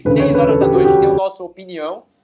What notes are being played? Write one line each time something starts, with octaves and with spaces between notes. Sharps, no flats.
E1 D2 C#3 B4
C#5
B4
A4
G4
F#4
G4